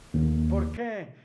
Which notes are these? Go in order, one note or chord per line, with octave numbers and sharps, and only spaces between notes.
D#2